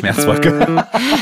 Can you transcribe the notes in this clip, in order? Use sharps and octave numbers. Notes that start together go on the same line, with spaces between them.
D3
E3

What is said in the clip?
Schmerzwolke.